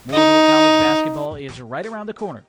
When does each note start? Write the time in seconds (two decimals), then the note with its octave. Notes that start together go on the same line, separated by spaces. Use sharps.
0.13 D#4